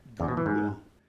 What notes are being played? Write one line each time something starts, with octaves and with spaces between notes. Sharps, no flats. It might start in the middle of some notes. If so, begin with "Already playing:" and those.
E2
B2
E3
G#2